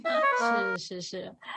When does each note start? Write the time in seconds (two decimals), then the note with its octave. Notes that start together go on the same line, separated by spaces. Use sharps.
0.05 E5
0.14 D#5
0.23 C#5
0.32 B4
0.40 A#3 A#4